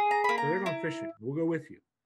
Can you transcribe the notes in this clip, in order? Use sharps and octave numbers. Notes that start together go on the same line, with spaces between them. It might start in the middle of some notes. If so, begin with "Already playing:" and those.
Already playing: G#4
A#5
A#3 B5
A#5
E4